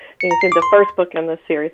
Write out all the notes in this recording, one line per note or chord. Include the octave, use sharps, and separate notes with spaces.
C#7
A#5
C7
D6
C6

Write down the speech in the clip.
you see the first book in the series.